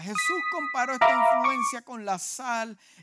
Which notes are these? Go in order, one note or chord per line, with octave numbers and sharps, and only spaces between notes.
D#6 B6
E5 F5 A#5 B5 D6
C#6 D6